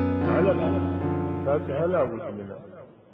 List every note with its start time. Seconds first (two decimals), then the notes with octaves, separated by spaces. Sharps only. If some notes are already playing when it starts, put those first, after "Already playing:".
Already playing: F#2 B3
0.21 D3 F3
0.62 F#2
1.01 D3 F3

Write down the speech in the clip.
على الأقل. الفاتحة لا بد منها